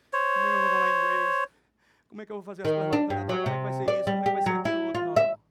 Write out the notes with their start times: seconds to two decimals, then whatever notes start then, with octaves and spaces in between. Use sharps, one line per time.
0.13 C5 C#5
2.65 D#3
2.93 D4
3.10 G2
3.29 F#3
3.46 C3
3.88 D5
4.07 G3
4.26 G4
4.46 F#3
4.65 E4
4.95 F4
5.16 E5